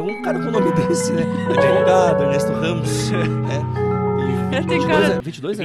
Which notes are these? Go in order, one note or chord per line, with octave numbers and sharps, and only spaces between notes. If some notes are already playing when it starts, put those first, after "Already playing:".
Already playing: G#4
B3
E3
C#3
F#3 B4
G#2
G#2
A3
F#3
G#2
D#3 B4
D#2 C#5
D#2 A4
F#3 A4
D#3
D#2
A3
B2
B2
D#4 G#4
A3
B2
C#3
F#2
F#2
F#3 G#4
C#3
F#2
F#3
C#3
E4
C#4 B4
F#3
C#3